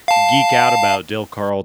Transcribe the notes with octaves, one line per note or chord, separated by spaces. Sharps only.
F5 A5